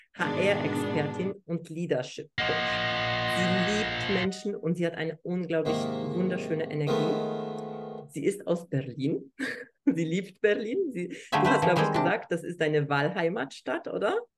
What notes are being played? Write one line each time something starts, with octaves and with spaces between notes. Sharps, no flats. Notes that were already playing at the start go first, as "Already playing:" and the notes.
G#2 B2 D#3 G#3 B3 D4
F3 A#3 D#5 F#5
G#2 C3 D#3 A#3
D#3 F3 G#3 A3 B3
D3 G3 A3 F4 G#4 E5
A3 B4 C5
E3 F3
D#3 G3 G#3 C4 G#4
C3 D4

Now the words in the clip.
HR-Expertin und Leadership Coach. Sie liebt Menschen und sie hat eine unglaublich wunderschöne Energie. Sie ist aus Berlin. sie liebt Berlin. Sie, du hast, glaube ich, gesagt, das ist deine Wahlheimatstadt, oder?